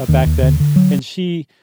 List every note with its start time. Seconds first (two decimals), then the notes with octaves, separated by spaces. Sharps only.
0.08 D#2 D#3
0.26 D#2
0.43 D3
0.60 D3
0.76 F#3